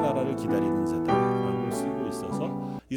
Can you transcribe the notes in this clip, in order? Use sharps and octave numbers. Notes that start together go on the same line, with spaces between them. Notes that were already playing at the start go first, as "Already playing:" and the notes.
Already playing: A2 E3 B3 A4 A5
E3 B3
B2 G3 B3 G4 G5
B2 A3 C#4
C#3 G3 B3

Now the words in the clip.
나라를 기다리는 자다라고 쓰고 있어서 이